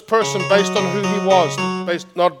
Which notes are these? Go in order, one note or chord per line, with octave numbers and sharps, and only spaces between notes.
C#3
C#5
F#3
D#5
C#3 D#5
F#3 D#5
C#3 D#5
F#3 C#5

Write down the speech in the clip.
person based on who he was, based, not